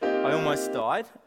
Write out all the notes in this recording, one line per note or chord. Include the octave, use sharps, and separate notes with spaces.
A#3 C4 D#4 F4 G4